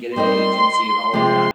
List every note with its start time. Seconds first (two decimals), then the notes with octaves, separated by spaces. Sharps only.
0.16 G3 C4 D#4 A#4 D#5 C6
1.13 C3 F3 G#3 C4 G4 C6